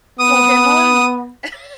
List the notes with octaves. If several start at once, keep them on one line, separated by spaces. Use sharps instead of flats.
B3 D#6